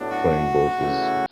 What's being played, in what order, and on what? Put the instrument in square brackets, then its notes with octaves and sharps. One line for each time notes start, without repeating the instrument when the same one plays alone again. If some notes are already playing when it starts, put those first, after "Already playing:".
Already playing: [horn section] A2 F#3 B3 D4
[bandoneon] F#4
[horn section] C#3 E3 A3 E4